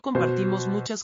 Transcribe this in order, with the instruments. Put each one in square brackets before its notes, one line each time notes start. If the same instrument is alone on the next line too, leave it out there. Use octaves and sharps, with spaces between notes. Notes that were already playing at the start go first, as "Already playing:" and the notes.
[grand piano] B2 C5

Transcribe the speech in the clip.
compartimos muchas